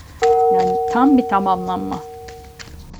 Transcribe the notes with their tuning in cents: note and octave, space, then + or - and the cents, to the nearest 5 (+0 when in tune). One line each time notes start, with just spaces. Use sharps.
A#4 -15 F#5 +20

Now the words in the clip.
Yani tam bir tamamlanma.